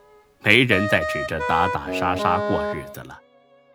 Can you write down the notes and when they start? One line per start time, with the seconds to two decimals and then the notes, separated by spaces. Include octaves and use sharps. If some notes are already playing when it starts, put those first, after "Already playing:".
0.71 D#5
1.01 D#5
1.39 B4
1.84 F#2
2.18 G#3